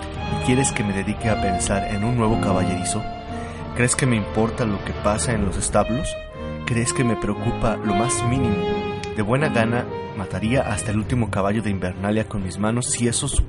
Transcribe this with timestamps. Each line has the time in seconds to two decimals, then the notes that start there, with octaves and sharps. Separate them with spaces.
0.20 D#2 D#3 G#3 G#5
1.22 C2 A#2 A#3 F5
1.73 F5
2.24 G#2 F3 G#3 C4 F5
3.26 F2 D#3 A#3
3.76 C5
4.28 A#2 G#3 C4
5.30 F2 F3 G#3
5.81 D#5
6.32 D#2 D#3 A#3 C5
6.83 F4
7.34 G#2 G#3 C4 G#4
7.85 F4
8.36 F2 F3 G#3 G#4
9.38 G#2 D#3 G#3 C4 G#4
9.88 A#4
10.40 D#2 D#3 C4 D#5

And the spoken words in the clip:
Y ¿quieres que me dedique a pensar en un nuevo caballerizo? ¿Crees que me importa lo que pasa en los establos? ¿Crees que me preocupa lo más mínimo? De buena gana mataría hasta el último caballo de Invernalia con mis manos si eso